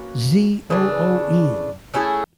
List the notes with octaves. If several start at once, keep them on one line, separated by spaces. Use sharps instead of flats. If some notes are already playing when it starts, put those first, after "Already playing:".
Already playing: A#3 C#4 F#4 B4
C#3 E3 A3 D4
A3 C#4 E4 G#4